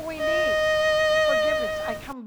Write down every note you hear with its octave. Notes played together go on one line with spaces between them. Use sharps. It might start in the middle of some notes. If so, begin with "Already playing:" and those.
D#5